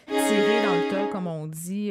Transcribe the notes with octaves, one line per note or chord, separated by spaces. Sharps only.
C#4 D#4 G#4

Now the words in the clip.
tiré dans le tas, comme on dit.